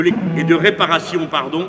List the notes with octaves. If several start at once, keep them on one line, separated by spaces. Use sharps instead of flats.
A3
A#3
F#3
E3